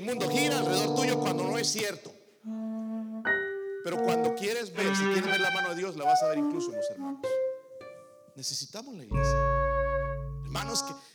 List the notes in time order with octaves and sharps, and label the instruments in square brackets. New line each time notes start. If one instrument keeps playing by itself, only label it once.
[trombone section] B2 D3 A#3 B3
[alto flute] A3
[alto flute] G4 [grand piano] F#6 A#6
[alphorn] A#3 [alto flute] F#5
[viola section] G3
G5
[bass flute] F#5
D#5
D4
F4
D5
C#4
[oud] C5
D5
[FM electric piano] A1 C#3 [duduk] C#5
[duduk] C#4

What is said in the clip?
mundo gira alrededor tuyo cuando no es cierto. Pero cuando quieres ver, si quieres ver la mano de Dios, la vas a ver incluso en los hermanos. Necesitamos la iglesia. Hermanos que